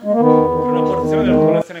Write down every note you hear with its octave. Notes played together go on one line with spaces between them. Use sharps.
G#3
A#3
D#3 B3
E2
D#3
D#3
E2
D#3
E2
D#3 G#3
E3